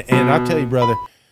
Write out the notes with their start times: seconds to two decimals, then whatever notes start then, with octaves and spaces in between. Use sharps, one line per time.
0.12 B2
0.82 B5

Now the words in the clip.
And I'll tell you, brother,